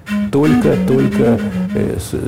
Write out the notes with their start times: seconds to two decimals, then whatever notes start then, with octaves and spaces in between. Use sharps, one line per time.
0.08 G#3
0.44 B3
0.62 G#3
0.71 F#3
0.90 A#3
0.98 G#3
1.11 G#3
1.24 A#3
1.38 G#3
1.51 F#3
1.69 G#3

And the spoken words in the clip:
Только, только э,